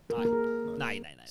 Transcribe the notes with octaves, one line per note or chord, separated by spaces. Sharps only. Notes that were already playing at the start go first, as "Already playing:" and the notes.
A#4
A#3
A#4
G#4